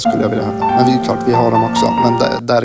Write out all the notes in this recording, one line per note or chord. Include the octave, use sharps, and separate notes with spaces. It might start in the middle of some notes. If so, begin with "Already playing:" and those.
A2 F5
G3
A5
A#2 G5
F3
F3 A5
A5
A#2
A#5
G3 A#5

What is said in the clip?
skulle jag vilja hävda. Men det är klart, vi har dem också. Men där, där